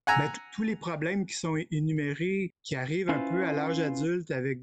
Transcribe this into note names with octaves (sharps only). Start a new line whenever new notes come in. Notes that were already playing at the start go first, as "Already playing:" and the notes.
F#5 G#5 A#5 E6
C#4 E4 F4 B4 C5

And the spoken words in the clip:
Ben, tous les problèmes qui sont énumérés, qui arrivent un peu à l'âge adulte avec